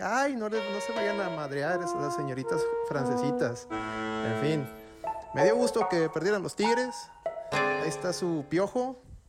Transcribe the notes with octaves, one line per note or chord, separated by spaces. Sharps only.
A#4 C#5
E4
F4
A#4
B3
A2 E4
E5 A5
A4 C#5 F#5 A5
C5
F#5 A#5 C#6 D#6
G#5 A#5 F#6
E5
D3 C4 G#4 D5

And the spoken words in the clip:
Ay, no, no se vayan a madrear esas las señoritas francesitas. En fin. Me dio gusto que perdieran los Tigres. Ahí está su piojo.